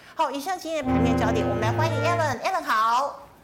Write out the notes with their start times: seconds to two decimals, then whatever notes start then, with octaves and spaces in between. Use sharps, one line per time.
0.86 E2 A#2 C4
1.53 A2
1.89 D4 A#4